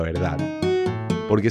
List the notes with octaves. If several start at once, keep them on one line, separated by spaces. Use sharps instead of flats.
C#3
D#4
F#4
A2
A3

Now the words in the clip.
verdad? Porque